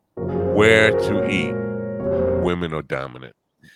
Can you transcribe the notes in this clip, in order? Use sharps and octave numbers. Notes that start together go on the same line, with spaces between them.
F#2 C#3 F3 A#3 F#4 A#4
F4 G#4
G#4 C5
A#4 C#5
G#4 C5
F#4 A#4
A#2 G#3 A#4 C#5
F2 C3 F#3 A#3 C#5
C5
A#4 C#5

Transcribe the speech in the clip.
where to eat, women are dominant.